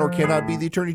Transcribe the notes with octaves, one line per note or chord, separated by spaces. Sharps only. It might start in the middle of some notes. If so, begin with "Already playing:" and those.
Already playing: F3
A2 G#4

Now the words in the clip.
or cannot be the Attorney